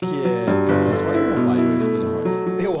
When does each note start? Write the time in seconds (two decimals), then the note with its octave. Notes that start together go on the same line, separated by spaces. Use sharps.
0.02 F#3
0.25 F#3
0.47 G2
0.69 G1
0.92 D3
1.14 E4
1.36 B2
1.58 E4
1.80 A3
2.03 A3
2.25 F#3
2.46 F#3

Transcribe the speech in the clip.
que é pra console ou mobile esse Tony Hawk? Eu